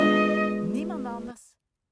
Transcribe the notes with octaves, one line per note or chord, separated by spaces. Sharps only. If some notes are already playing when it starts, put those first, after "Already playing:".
Already playing: G#3 B3 D4 F4 D#5